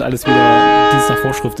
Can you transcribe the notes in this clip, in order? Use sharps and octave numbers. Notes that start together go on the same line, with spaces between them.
D#4 G#4